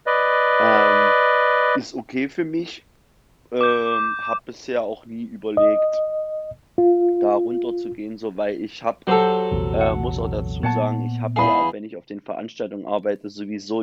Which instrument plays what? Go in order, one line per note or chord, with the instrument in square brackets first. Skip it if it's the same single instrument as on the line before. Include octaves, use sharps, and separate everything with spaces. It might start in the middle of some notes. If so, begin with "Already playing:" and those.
[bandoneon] B4 D5 D#5
[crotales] D6 G6
[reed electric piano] D#5
F4
[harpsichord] F#3 A4 [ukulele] G4 C5
[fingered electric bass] A#1 E2 C3
[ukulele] F#5
[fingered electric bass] A#2 B3 [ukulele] C#5 F#5 A5
[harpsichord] E2 G#4 [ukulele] F5 B5